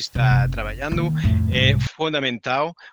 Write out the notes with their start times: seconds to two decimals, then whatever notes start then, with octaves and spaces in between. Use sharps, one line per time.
0.15 C3
0.30 F#1
0.92 D#3 A#3
1.24 F2 A2
1.52 C2 G#2